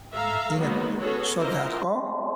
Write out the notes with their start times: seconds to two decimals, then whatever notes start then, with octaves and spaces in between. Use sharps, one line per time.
0.13 A4 E5 F5 A#5
0.58 F#3 G#3 A#3 B3 D#4
1.00 B3 C#4 F#4 G#4 A4 C#5
1.39 E4 F4 A#4 C5 D#5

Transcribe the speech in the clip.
Ingat, sodakoh,